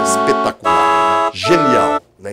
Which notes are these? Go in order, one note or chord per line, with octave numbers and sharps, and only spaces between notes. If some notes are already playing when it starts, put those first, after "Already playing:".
Already playing: A3 C#4 F#4
E4 G#4 C#5 E5
D4 A4 E5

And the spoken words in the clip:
espetacular. Verdade. Genial, né?